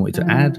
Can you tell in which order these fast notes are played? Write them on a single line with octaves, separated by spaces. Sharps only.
F3 D#3 F4 E4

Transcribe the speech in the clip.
wanted to add